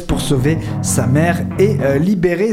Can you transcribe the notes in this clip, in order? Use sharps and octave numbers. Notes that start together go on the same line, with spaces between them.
C#3 F3 B3 C4
A#1 G#2
G#2 C#3 F#3
F#2 A#2 D3
F#1 E3
D#1 A2 E3 C4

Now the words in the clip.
pour sauver sa mère et euh, libérer